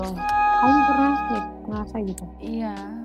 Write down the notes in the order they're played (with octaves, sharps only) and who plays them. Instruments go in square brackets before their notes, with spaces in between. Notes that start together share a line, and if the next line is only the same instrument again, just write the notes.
[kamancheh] G#5 D#6